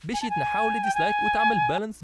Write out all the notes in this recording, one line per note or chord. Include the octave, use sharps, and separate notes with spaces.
G#5
A5
G#5
G5
G#5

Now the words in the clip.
باش يتنحاو لي ديسلايك وتعمل بالانس